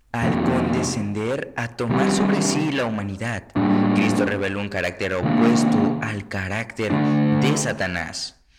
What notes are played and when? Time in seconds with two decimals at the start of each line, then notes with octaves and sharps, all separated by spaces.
0.22 F2 C3 D#3 A#3
1.89 C3 D#3 G3
3.56 A2 G3 A#3 D4
5.22 C3 D#3 A#3 D4
6.90 D3 A3 D4